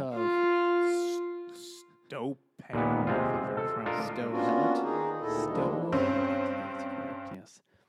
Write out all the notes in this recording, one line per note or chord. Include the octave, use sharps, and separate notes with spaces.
F4
D#2 A#2 A#3 B3
C3 G#3 C4 F4
A4
D4 F4 A4 A#4 D#5
A#3 B3 C#4 D4 F4 F#4
D#3 D#4 G#4
D2 A#2 D#3 E4 A4 D#5
D#3 F3 G3 G#3 A#3 D4
G2 C4 C#4